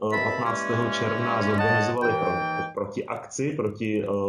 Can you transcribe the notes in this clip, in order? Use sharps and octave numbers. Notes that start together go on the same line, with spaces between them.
D#2 B2 C4 E5 A5 B5
E3 G3 G#3 A#3 C#4
C#5 D#5 F#5 A5
D#2 E3 G5